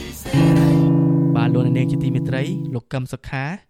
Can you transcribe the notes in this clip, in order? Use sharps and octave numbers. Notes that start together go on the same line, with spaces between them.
C#3 E3